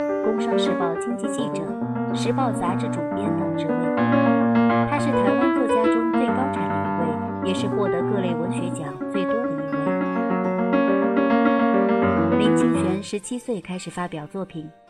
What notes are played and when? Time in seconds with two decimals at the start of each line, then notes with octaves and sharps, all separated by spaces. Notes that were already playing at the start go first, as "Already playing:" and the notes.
Already playing: D4
0.09 G4
0.23 G4
0.38 A#3
0.51 G3
0.66 C#4
0.80 G4
0.95 G4
1.10 G3
1.24 C#4
1.38 D3
1.52 G3
1.67 A#3
1.81 B2
1.95 A#3
2.10 B2
2.25 B2
2.40 C#4
2.54 A#3
2.68 B2
2.81 D4
2.96 D4
3.11 G2
3.25 E3
3.39 D4
3.54 D4
3.69 B3
3.83 D4
3.97 A#2
4.12 C#4
4.26 A#3
4.40 A#2
4.55 A#3
4.70 A#2
4.83 A#2
4.98 A#2
5.13 B4
5.27 C#4
5.41 E4
5.56 C#4
5.69 B4
5.84 E4
5.98 E4
6.13 A#3
6.28 G2
6.41 G2
6.56 G2
6.70 G2
6.84 G2
6.99 A#3
7.13 G2
7.28 G2
7.42 C#4
7.57 B2
7.72 G4
7.86 G4
8.00 B2
8.14 A#3
8.28 A#3
8.44 B2
8.57 C#4
8.71 C#4
8.85 F#4
9.00 C#4
9.14 C#4
9.29 C#5
9.44 C#4
9.58 C#4
9.72 C#4
9.86 F#3
10.01 C#4
10.15 A#3
10.30 F#3
10.44 F#3
10.58 A#3
10.73 C#4
10.88 G3
11.02 A#3
11.16 C#4
11.30 A#3
11.45 C#4
11.59 A#3
11.73 G3
11.89 A#3
12.02 F#2
12.16 E3
12.32 B3
12.45 E3
12.61 E3
12.74 F#2